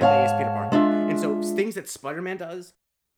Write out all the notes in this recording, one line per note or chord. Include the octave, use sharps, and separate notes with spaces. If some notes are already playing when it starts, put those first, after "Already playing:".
G#2 C#5 F5 A5
G#3 D4 F4 E5